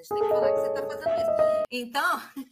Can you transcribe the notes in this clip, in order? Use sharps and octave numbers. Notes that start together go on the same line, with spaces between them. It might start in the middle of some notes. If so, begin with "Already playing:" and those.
G#4
A4
D#5
C#5
E5
E5
D#5
D#5